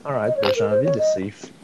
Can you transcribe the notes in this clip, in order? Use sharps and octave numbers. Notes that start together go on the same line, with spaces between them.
D#5
C#5
C5
A#4
C5
C#5
D#5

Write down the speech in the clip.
Alright, ben, j'ai envie d'essayer,